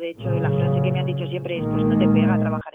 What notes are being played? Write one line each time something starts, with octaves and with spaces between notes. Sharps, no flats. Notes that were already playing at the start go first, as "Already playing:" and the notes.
A1 A#2 C#3 F#3
B1 A#2 D#3 G#3 A#3